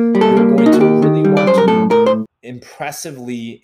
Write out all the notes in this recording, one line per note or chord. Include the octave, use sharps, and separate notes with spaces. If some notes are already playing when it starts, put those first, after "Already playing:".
Already playing: A#3
G3
A4
A#3
A#3
D#4
F#4
D#3 G4
D#3
G3
D5
F#2 C5
A#4
A2 A4
A2 A#4
C5